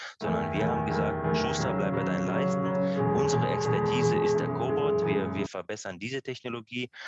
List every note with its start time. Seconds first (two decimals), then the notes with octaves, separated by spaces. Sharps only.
0.21 E2 D#3 A3
0.55 E2 D#3 A3
0.90 E2 D#3 A3
1.24 E2 D#3 A3
1.58 C#3 F#3 C#4
1.93 C#3 F#3 C#4
2.27 C#3 F#3 C#4
2.61 C#3 F#3 C#4
2.96 E2 B2 G#3
3.30 E2 B2 G#3
3.64 E2 B2 G#3
3.99 E2 B2 G#3
4.33 F#2 E3 G#3
4.68 F#2 E3 G#3
5.02 F#2 E3 G#3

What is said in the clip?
sondern mhm. wir haben gesagt, Schuster, bleib bei deinen Leisten. Unsere Expertise ist der Cobot. Wir, wir verbessern diese Technologie,